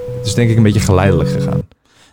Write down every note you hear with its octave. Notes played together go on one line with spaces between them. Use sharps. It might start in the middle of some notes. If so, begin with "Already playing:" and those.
Already playing: B4
B2
F#3
B2
C#3
F#3
C#3
C#3 B4
F#3
C#3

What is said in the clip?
Het is denk ik een beetje geleidelijk gegaan.